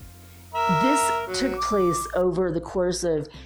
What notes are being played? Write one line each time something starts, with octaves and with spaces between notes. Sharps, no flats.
A#4 E5 A#5
F#3
D6